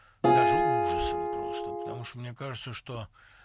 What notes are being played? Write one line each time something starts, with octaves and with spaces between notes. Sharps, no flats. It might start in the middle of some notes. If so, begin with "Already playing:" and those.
F4 G#4